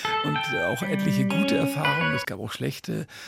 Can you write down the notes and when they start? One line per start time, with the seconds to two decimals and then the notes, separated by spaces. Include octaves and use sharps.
0.05 A4
0.36 G5
0.82 G3
1.30 C#4
1.85 B4
2.01 C#5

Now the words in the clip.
und auch etliche gute Erfahrungen. Es gab auch schlechte.